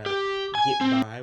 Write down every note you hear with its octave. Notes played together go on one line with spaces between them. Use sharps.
G4
G#5
C4